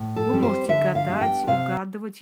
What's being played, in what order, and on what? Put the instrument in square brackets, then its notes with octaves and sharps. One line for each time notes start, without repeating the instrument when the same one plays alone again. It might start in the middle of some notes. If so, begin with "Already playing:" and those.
Already playing: [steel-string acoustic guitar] A2
A4
G3 C4
C5
D3 E5
F5
G3 B3 D4
G5
C3 F5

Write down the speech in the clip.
Вы можете гадать, угадывать.